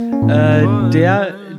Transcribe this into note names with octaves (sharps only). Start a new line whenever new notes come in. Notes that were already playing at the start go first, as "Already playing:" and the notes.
Already playing: A#3
C#4
A2
C4
A#3 C#4
A#2